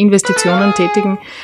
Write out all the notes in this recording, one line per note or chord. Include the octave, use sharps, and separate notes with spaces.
B4
A4
F5
G#4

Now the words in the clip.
Investitionen tätigen,